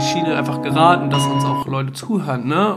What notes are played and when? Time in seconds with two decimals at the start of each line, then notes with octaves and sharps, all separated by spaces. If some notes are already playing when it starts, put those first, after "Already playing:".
Already playing: C#3 D#4 G#5
0.27 B3
0.70 C#3
1.14 C#3 B5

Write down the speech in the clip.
Schiene einfach geraten, dass uns auch Leute zuhören, ne?